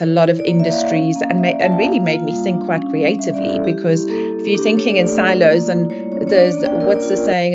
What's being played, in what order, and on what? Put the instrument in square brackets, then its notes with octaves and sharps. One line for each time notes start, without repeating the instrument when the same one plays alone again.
[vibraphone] E4 C#5
E4
D5
A#3 C#5
E5
A#3 F5
F5
C#4
A#3
A#3 E5
D5
F4 A5
G5
A#3 F5
F4
G3
D4
C#4
G3
G3 E5
D5
E4
A4
E4 G4
E4
A#3 A4
A#3
D4 G4
A4
A3 C#5
D5
A3
F4
A#3
E4
G3 C#5
C#4 C#5
C#5
D4 D5
A#3
G5
A#3 A#4
D5
F4
D5